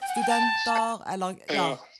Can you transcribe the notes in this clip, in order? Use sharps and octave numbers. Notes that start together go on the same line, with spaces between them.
G5
F#5
G#5
G5
A5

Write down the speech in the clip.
studenter, eller Ja.